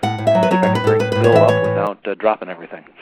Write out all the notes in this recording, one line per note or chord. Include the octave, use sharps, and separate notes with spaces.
A2 F#5
A2
E5
F#3
B4
F#3 C#5
A2 C#5
B4
A2 A4
A2 B4
A2 B4
C#5
E3 E5
E3 C#5
A2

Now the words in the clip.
Let me see if I can bring Bill up without uh, dropping everything.